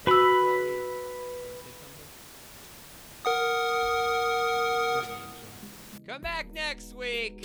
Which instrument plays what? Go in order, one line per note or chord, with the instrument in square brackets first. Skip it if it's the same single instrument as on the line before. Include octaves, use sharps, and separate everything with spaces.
[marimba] F#4 E6 [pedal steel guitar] B4 B5
[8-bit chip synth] A#4 F#5 D#6